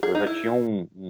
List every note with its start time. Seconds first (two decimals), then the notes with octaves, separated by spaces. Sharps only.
0.03 G#4
0.15 D#4
0.27 E4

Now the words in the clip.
Eu já tinha um,